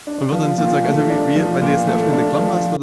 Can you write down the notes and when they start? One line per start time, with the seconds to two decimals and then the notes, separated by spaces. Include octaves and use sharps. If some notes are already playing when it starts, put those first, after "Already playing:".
0.07 D4
0.32 F3
0.58 A#2
0.84 A3
1.10 D4
1.36 F3
1.61 A#2
1.87 A3
2.12 D4
2.38 F3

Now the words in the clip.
Und wird dann sozusagen, also wie, wie wenn du jetzt eine öffnende Klammer hast, wird